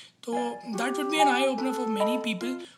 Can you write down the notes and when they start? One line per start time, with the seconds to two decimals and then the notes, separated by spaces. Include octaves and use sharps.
0.32 D5 F5 G#5
0.74 F#4 G4
1.16 B4 D#5 G#5
1.57 A4 B4
2.00 D#5 G5 B5
2.41 F4